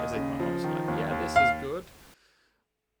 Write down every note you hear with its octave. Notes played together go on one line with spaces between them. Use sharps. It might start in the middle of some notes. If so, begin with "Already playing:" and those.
Already playing: D#2 D#5
C#3
F3
D#3
D#2
D#2
F5